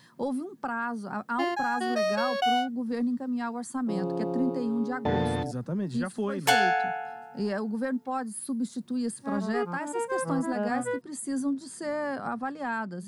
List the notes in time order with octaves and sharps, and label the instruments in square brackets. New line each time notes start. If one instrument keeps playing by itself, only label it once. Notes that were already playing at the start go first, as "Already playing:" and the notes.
[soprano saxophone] F4
G#5
F#4
D#5
C#5
F#5
[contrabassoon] C#3 [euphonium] F3
[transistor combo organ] F2 B2 A5 [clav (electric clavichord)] D3 [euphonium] A#3
[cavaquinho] A4 F5 F#5 G#5
[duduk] C#4
A3
G#4
F3
D4
A#4
C5
E3
E4
G#3
B3
B4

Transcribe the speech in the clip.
houve um prazo, há- um prazo legal para o governo encaminhar o orçamento, que é 31 de agosto. Exatamente. Já Isso foi, né? feito. E, é, o governo pode substituir esse projeto? Há essas questões legais que precisam de ser avaliadas.